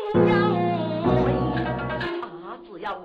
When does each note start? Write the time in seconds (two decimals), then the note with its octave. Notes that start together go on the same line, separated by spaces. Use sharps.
0.14 A#2 F3 G#3 B3
1.04 C2 B2 F#3 A#3